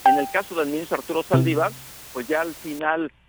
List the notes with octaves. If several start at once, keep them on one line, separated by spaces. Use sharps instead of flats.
G5
C3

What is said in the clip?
En el caso del ministro Arturo Saldívar, pues ya al final,